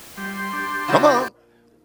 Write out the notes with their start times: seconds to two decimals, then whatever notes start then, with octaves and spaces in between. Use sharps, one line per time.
0.17 G3 C6
0.53 D4 G4
0.88 C#3 E4 F#4